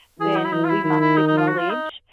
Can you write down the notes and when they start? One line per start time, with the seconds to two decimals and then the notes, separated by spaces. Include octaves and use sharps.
0.20 E3 G#4
0.37 D#4
0.45 E4
0.52 E3 D#4
0.64 F4
0.69 E4
0.84 D#3 E4
1.00 E4
1.17 D#4
1.27 D#4
1.37 F4
1.48 F#4
1.59 F4
1.70 D#4